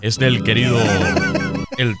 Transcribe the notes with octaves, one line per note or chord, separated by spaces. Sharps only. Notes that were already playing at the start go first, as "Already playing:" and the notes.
F#2 C#3 E3 G3 E6
D#6
E6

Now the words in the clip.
Es del querido El